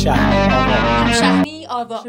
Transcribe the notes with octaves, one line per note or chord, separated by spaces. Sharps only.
C#2
G3
C4
A2
A#2
A#3
F#2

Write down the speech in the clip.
همشهری آوا. همشهری آوا.